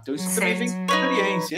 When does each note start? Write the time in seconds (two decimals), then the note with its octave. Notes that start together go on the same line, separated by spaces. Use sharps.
0.17 F#3
0.88 D#4 B4 C#5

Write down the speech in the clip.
Então, isso certo. também vem com experiência.